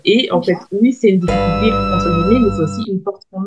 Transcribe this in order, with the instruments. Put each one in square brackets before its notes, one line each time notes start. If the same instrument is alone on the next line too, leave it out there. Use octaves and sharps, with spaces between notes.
[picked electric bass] G#1 [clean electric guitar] G2 [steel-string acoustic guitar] B4 F5 [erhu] E6